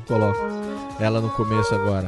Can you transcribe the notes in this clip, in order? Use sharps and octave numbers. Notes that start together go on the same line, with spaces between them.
A#4
G#3
C#4
C#4
C#5
A#4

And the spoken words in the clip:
coloco ela no começo agora.